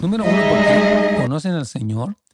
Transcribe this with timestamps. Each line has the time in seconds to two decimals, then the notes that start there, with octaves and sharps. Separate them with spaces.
0.22 G3 G#3 D#4 G#4 D#5 E5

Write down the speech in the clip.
Número uno, porque conocen al Señor,